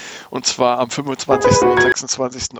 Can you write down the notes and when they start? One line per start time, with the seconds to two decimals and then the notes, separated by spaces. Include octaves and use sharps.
1.31 G#4
1.44 B4
1.62 F#4
1.77 G#6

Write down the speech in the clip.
und zwar am 25. und 26.